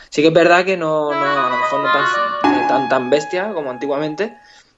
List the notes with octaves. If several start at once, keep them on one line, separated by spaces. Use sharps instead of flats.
E4
F#4
D#6
B5
D#5
F4
F#4
D5
D4 F#4 G#5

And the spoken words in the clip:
Sí que es verdad que no, no a lo mejor no tan, tan, tan bestia como antiguamente,